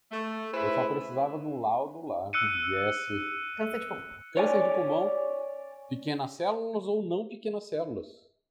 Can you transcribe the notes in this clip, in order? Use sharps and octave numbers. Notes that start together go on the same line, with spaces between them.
A3
E4 G#4 B4 C5 E5
E6 F#6 C#7 D#7
C#5 D5 G#5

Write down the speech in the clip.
eu só precisava de um laudo lá, viesse. Câncer de pulmão. Câncer de pulmão, pequenas células ou não pequenas células.